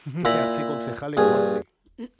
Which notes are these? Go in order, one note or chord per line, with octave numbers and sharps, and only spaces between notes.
A#2 E4 A#5 B5
A#1 G2 G#4